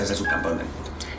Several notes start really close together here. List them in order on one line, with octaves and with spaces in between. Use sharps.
G#6 G#5 G6